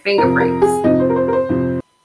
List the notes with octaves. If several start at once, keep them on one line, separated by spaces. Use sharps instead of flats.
F2 C3 F3 A#4 A#5
A#4 A#5
G#4 G#5
F2 C3 F3 D#4 D#5
C5
A#4
C5
A#4
C5
F2 C3 F3